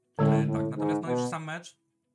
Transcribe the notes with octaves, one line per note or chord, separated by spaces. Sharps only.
A2 D3 G#3 C#4
A2
G#2
B2